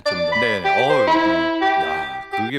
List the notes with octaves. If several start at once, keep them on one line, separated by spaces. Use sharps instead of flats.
D5
B5
G4
C5
E4
G4
G4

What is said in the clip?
좀더 네네. 어유. 많이. 야 그게